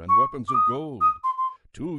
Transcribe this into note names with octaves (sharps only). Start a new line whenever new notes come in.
C#6
D6
D#6
D#6
C6
C6